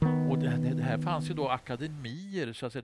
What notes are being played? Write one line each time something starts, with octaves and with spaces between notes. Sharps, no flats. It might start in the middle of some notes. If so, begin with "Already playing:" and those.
D#3 B3